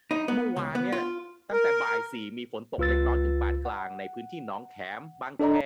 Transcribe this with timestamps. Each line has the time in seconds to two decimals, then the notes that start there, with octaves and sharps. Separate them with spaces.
0.11 D#4
0.28 B3
0.57 C#2
0.75 B3
0.92 F4
1.52 A#4
2.78 C#2 F4 B4 E6 A6
3.65 F#5
5.40 D4 A4 D5 D#5 A#5